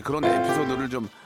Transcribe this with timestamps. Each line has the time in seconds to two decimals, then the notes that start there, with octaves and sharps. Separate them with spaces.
0.23 A2 A3 C4 F4
0.49 G4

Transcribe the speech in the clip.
그런 에피소드를 좀